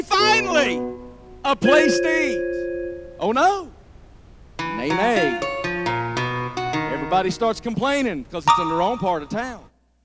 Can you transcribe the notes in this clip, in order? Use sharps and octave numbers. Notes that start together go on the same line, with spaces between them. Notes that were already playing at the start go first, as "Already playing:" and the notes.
B2 F#4
B3
F4 C5 C#5 G#6 D#7
E3
F#3
F4
C#5
F3
A#2
B2
F#4
D#3
A#5 D6 D#6